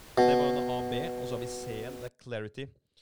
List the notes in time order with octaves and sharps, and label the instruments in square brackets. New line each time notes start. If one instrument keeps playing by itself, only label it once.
[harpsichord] B2